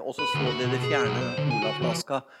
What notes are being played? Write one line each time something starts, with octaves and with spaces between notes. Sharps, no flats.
B4
D2
F#4
B2
G#4
B1
C5
D3
G#5
F#4
E3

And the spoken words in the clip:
Og så så de det fjerne, den colaflaska.